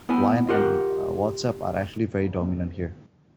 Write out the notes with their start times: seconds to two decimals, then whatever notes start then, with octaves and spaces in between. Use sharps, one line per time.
0.09 B3 E4 G#5
0.49 F4 G4 A#4 F#5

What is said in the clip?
Line and WhatsApp are actually very dominant here.